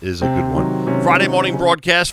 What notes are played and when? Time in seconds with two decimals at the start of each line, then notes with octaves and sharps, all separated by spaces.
0.21 C3 C4
0.55 D#3 F#3
0.87 C3 C#4
1.20 D#3 F#3
1.53 C#3